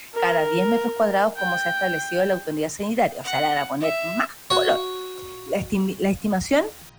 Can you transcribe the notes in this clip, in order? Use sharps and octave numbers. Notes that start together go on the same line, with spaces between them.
A#4
G5
F#5
E5
F#4 C#5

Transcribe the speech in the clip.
cada 10 metros cuadrados como se ha establecido la autoridad sanitaria. O sea, le van a poner más color. La, la estimación